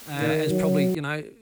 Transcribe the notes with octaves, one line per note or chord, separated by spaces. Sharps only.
D#3
F#3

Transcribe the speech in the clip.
Uh, yeah. Has probably you know